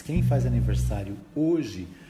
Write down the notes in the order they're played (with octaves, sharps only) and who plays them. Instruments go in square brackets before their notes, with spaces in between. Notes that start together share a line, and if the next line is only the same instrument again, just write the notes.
[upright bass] B1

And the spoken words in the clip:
Quem faz aniversário hoje